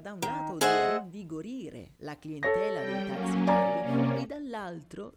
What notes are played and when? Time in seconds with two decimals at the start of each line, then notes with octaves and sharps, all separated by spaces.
0.22 D#3
0.61 A3 G#4 C5 D#5 E5 F#5
2.43 A4 C#5 A#6
2.75 G3 G5
3.09 F#3 A#3 C#4
3.48 D5 G#5 A#5
3.81 C3 A#3 C#4